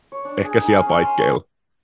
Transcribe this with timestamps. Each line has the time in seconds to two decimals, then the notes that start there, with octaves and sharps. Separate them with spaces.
0.12 C#5
0.25 D4
0.44 G#4
0.60 D#4
0.75 F5
0.86 C#4
1.04 C6
1.17 C#5